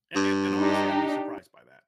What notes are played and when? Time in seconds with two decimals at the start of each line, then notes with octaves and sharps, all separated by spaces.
0.16 G2
0.59 D4 D#4 G4